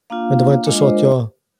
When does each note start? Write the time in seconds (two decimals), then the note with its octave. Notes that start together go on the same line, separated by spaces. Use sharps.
0.10 A#3 D4 F4 F5
0.66 G#3 D4 F4 D#5
0.81 C5
0.95 A#4